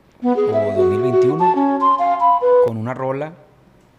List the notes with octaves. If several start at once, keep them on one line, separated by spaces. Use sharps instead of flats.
B3
G#4
E5
F#4
F#4
A5
C#4
C6
F5
B5
B4